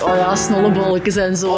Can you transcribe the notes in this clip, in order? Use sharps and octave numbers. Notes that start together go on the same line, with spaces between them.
E3 A4 C#5
F#4
A2 G4
E3 F#4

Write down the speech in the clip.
Oh ja, snollebolletjes en zo.